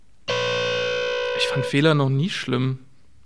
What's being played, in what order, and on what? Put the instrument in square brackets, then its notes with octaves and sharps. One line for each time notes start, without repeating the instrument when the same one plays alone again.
[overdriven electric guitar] B4 C#5